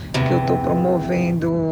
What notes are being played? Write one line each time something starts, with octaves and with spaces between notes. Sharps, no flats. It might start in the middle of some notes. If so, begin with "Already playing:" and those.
E2 G2 C3 E3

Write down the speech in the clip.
que eu estou promovendo